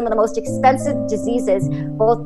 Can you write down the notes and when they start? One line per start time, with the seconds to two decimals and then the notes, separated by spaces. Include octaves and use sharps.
0.08 C4 D5
0.46 A2 C5
0.80 D#5
0.85 C4 D5
1.23 C4
1.62 D3